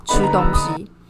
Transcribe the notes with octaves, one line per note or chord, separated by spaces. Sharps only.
D3 G3 B3 D#4 B5
A#5
E6
D#6